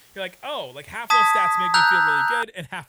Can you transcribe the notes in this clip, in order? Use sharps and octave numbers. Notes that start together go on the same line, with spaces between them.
A5 D#6 G#6 B6
A#5 E6 F#6 G6 F7